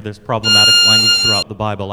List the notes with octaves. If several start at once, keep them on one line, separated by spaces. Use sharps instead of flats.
F6